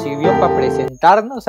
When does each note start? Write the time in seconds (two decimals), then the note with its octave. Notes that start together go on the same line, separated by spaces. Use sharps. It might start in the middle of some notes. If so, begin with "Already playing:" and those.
Already playing: A2 F3 A3 A4
0.24 F2 D3 F3 G4 A#4
0.61 D3 A3